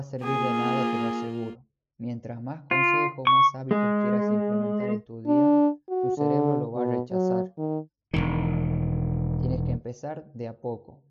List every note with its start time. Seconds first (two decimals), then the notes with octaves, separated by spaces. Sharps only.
0.24 A#3 F4 G#4
2.71 F4
3.27 C#6
3.71 G#3
5.26 D4
5.89 F#4
6.18 D3
6.75 B2
7.12 F#3
7.57 D#3
8.14 E1 A#1 D#3